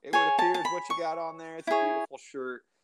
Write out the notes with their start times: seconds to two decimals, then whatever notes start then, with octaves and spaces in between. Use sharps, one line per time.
0.13 G#4 C#5 G#5
0.39 A5
0.54 A5
0.65 B5
0.90 C#6
1.67 E4 G#4 C#5